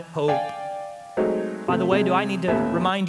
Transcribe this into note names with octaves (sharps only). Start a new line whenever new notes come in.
D5 F5 G5 G#5
F#3 G#3 A3 C4 D#4
C3 A3
C3 G#3
A1 D#2 A#2 A3 B3 E5